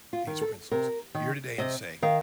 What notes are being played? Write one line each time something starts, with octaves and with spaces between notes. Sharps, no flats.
F4
D#3
A4
C3 A#4
D#3
C3 D#5
D#3 F5